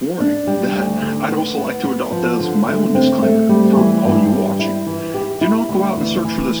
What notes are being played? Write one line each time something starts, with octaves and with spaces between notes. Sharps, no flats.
D4
G3
D2
D3
B3
B3
B3
F3
D3
A3
C4
A3
G3
E3
G2
G3
E4
E3
G4
E4
D2
E3
E3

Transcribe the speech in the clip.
warning that I'd also like to adopt as my own disclaimer for all you watching. Do not go out and search for this